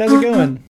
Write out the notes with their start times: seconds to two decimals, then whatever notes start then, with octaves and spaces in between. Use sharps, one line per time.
0.08 C#4
0.33 C4